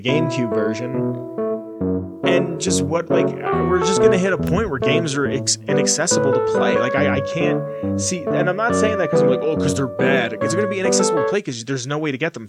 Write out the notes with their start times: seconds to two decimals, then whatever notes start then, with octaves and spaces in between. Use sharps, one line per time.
0.08 B2 E4
0.52 A3
0.94 B2
1.38 A3
1.81 F#2
2.23 C#3 F#3 A3
2.67 F#2
3.10 C#3 F#3 A3
3.46 G4
3.52 E2 F#4
3.82 A4
3.96 B2 A3
4.39 E2
4.82 B2 A3
5.25 A2
5.69 G3 B3
6.11 A2 B4
6.33 A4
6.54 G3 B3 B4
6.76 C#5
6.97 G2
7.41 D3 A3
7.83 G2
8.27 D3 A3
8.70 F#2 D5
9.13 E3 G3 B3
9.56 F#2
9.99 E3 G3 B3
10.41 A2 C#5
10.85 G3 B3
11.00 A4
11.17 C#5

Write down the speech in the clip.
GameCube version. And just what like uh, we're just gonna hit a point where games are ex- inaccessible to play. Like I, I can't see, and I'm not saying that because I'm like, oh, because they're bad. It's gonna be inaccessible to play because there's no way to get them.